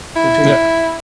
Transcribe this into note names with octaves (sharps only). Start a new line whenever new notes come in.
E4